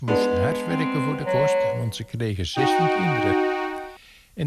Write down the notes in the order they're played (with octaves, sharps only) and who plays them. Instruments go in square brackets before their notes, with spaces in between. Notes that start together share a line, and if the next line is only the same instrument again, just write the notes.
[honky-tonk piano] G#3 B3 D4
[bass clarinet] C4
F#3
[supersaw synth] D#4 F#4 [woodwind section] G5